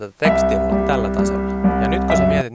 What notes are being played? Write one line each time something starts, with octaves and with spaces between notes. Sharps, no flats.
C2 E5
G3
G3
C2
F#2 E5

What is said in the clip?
tätä tekstiä mulle tällä tasolla. Ja nyt kun sä mietit